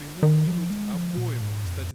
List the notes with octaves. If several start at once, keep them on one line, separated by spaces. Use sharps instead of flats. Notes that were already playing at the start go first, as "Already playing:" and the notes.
D#3
F3
G#3
F3
A#2
G#2
F2